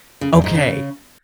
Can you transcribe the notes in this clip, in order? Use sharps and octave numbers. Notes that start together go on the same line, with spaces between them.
C#3
E2
G#2
C#3